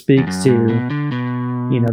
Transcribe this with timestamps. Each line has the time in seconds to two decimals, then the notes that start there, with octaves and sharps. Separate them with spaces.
0.18 E2
0.27 F#2
0.48 G#2
0.69 B2
0.90 D3
1.12 B2